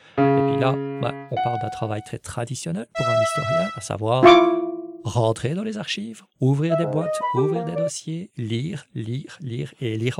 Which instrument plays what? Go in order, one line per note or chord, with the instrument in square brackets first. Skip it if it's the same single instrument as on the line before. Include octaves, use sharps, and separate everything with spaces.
[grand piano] C#3
F#5
[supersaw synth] E5
[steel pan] E4 F4 C#6 D6
[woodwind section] E5
G#2
D#5
B5
G4
A#3
D5